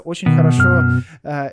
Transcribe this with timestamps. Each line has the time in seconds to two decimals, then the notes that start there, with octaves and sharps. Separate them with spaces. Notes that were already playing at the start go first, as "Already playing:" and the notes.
0.26 B2 D#3
0.58 F#2 F6